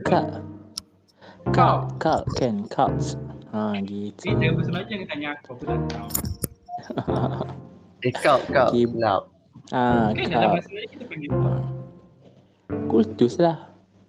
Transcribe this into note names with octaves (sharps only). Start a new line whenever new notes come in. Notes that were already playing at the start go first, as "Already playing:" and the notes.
G2 D#3 A3 D#4
C2 C3 G3 D4 F4
D2 C3 D#3 A3
C2 A#2 A3 D#4
D#2 D#3 A#3 F4
F2 C3 G3 D4 F4
F2 D3 G3
G1 F2 C3 F3
C2 C3 F3 C4 F4
G2 D3 A3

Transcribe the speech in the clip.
Kak. Kak, kak kan, cults. Ha, gitu. bahasa Melayu jangan tanya aku, aku tak tahu. eh kau kau. Ha, Kan dalam bahasa Melayu kita panggil apa? Ha. Kultus lah.